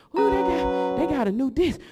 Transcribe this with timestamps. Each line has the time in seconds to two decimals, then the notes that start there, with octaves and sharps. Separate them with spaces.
0.17 F#3 C#4 B4 A#5